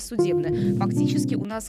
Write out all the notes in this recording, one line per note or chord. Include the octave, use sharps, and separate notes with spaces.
D#3 F4
D3
A#2
C3 G3
A#2
C3 D4